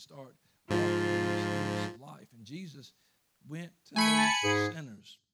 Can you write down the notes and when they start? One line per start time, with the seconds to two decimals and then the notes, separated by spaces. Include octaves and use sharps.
0.70 G#2 F3 F4
3.96 A3 G#5 B5 C#7
4.18 A5
4.44 G#2 G#4